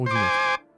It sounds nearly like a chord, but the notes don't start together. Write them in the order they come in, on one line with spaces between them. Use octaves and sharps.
C5 D6 G#5